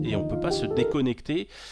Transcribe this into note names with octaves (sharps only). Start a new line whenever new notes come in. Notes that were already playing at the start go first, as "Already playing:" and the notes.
Already playing: D#2 D3 F3
D#4
F4
G4
A4
A#4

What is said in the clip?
Et on peut pas se déconnecter